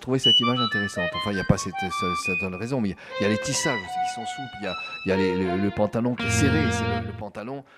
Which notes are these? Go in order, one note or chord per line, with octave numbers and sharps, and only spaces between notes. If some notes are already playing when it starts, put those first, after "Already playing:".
F#7
D6
E6
A6
D#5
C6
G6
C#6
G5
D6
D#7
C5
B5
F#5
F#5
E6
A#4
F4
F2 A2 A#3